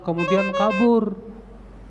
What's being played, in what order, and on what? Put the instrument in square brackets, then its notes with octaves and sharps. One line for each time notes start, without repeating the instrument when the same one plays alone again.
[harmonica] C5
C#5
C5
C#5
C5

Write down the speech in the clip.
kemudian kabur.